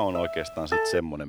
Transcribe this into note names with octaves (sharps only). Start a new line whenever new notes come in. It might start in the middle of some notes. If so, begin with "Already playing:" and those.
E5
A4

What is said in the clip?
on oikeastaan sitten semmoinen,